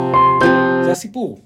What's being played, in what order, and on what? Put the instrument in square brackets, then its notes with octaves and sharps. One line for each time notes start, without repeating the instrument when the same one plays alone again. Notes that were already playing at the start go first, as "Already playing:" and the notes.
Already playing: [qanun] C3 F3 C4
[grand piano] C6
[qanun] C3 F3 C4 [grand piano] G6